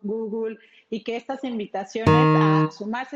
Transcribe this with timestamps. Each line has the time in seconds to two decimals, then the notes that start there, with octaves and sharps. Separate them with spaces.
2.06 D#3